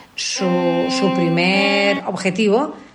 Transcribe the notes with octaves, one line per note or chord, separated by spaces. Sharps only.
C4
C#4